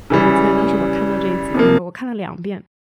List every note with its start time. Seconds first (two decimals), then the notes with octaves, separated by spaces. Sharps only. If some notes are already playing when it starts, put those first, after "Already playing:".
0.10 C#3 E3 G3
1.54 C3 F3 A#3